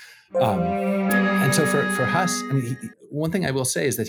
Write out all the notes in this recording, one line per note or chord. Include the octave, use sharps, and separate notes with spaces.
G3 C5 F5
B3 G#4 A#6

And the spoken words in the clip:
Um, and so for for Huss, I mean, he, one thing I will say is that